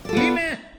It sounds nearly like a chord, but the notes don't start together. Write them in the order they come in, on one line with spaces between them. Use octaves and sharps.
D5 A4 F4 B3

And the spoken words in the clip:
لما؟